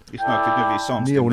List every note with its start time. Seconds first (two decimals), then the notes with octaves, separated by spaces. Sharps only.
0.20 E4 A4 D5 G5